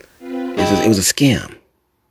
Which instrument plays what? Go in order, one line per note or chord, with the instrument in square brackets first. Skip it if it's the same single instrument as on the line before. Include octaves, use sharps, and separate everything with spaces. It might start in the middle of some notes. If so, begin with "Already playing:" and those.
[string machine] C4 F4 B4
[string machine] B3 [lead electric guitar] D#4 B5 [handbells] G#4 D#5 [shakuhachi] G5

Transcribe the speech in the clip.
it was a scam.